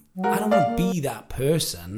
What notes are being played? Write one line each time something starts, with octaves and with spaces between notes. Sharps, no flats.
F#3
G#3 F#4 A#4
D5 F5
A#3